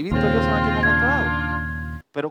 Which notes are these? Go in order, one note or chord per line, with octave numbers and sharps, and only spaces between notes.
D#2 A#2 C#3 C4 F4
D4 F4 G#6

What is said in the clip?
victorioso en aquel momento dado. Pero